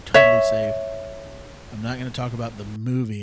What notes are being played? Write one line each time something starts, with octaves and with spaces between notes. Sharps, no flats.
C#5 E5